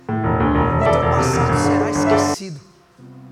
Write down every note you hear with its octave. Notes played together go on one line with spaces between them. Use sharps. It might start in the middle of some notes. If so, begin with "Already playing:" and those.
A2
E1
D2
E1
E1
E5
E1 A4 D5
E1
C3
E1
G1
D3
D3
G1
E5
D3 A4 D5